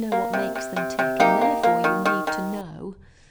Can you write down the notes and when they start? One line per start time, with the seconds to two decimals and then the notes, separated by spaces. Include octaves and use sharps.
0.12 A#3
0.33 C3
0.55 C3
0.76 C3
0.99 C3
1.20 A#3 D#4 G4
1.41 A#3
1.63 A#3
1.84 D#3
2.05 D#3
2.27 D#3